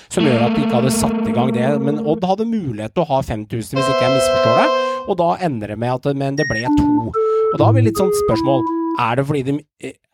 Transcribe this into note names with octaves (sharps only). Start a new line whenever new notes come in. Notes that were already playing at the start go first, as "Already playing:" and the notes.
A3 A#3
B3 C5 E5
A#6
D4
A4
A2
G#4
E4
E4